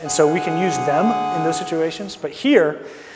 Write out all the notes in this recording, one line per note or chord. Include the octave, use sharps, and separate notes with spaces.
D3 G#4 F#5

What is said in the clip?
And so we can use them in those situations. But here,